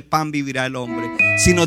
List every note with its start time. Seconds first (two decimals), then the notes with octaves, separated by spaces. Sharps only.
0.86 B3 E4
1.19 G#2 E5 D#7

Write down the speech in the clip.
pan vivirá el hombre, sino